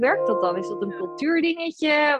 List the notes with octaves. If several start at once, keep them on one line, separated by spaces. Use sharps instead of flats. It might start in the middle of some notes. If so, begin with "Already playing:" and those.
D#3 F4 C5